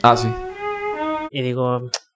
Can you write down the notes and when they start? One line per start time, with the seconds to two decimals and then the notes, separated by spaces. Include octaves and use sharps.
0.08 F#4
0.52 G#4
0.96 D#4